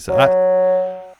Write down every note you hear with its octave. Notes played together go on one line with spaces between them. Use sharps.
F#3